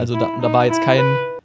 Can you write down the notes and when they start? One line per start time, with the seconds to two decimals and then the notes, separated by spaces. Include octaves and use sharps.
0.14 E4
0.41 D#4
0.70 E4
0.98 B4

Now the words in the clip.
Also da, und da war jetzt kein,